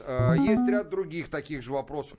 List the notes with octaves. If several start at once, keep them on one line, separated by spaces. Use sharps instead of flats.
A#2
E3
C#4
A3
B3